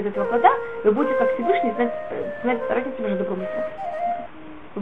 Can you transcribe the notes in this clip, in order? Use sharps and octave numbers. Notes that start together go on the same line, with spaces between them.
C5
A#4
A#4
C5
F5
D5
D#5
D5
A#4
C5
C5
D#5
G5
F5
D#5
F5